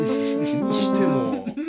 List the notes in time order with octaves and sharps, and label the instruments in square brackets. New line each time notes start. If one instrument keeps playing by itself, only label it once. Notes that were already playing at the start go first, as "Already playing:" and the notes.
Already playing: [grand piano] A3
[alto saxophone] C4
C#4
D4
[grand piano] G3 [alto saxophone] C4
[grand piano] G#3
G3
G3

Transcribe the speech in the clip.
にしても